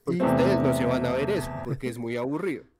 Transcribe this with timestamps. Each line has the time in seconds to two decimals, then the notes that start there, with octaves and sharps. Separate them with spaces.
0.20 E2 C3 E3 A3 C4